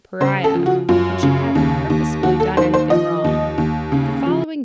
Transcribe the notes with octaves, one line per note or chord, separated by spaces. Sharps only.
C#3 C5
A4
F3
F#4
F#2 F4
C#3
D#2
D#2
D#2 F#4
A4
D#3 C5
C5
F3 D#5
D#2
D#2
C#3
F3